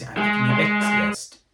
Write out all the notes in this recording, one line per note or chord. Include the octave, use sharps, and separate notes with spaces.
G#3
G#3
G#3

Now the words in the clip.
sie einfach Dinge weglässt.